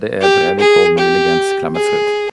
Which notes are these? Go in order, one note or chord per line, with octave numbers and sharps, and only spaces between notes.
G4
G#4
G4
G#4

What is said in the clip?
Det er Brevik og muligens Klemetsrud.